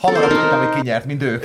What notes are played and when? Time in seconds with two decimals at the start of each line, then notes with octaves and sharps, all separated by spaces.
0.08 A4
0.15 C5
0.23 A#4
0.31 D#4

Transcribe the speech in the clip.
Hamarabb tudtam, hogy ki nyert, mint ők.